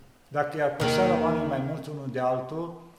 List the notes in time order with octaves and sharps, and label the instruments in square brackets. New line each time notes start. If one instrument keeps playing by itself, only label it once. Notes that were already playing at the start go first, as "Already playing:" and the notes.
[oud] D#2 D#3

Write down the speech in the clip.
Dacă i-ar păsa la oameni mai mult unul de altul,